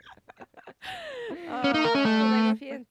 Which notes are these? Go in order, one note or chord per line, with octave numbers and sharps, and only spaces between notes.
C#4
D#4
A#4
C#4
A3